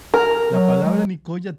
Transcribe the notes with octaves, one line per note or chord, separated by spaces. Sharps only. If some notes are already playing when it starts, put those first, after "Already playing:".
A#4
F#3
G#3